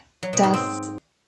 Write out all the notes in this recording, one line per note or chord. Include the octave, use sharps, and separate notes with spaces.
F#3
B2
G#2
C4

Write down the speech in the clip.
dass,